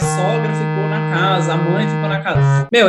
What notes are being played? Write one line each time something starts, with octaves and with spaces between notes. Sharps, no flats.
D#3
C#3